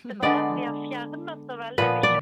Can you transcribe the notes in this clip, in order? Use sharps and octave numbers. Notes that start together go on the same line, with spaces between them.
D3 G#3 B3 D5
A#2 F3 B3 B4
D5